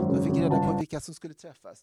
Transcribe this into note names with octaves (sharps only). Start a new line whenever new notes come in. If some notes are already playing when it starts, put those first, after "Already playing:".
Already playing: G#1 F#2
C#3
C#3
G1 A5